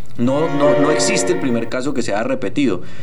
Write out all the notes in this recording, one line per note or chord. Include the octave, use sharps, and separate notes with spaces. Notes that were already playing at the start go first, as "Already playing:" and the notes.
C#4 F4 A#4
F#4 D5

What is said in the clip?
No, no, no existe el primer caso que se haya repetido.